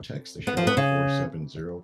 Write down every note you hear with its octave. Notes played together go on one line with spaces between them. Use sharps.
B3
F3
B3
C#3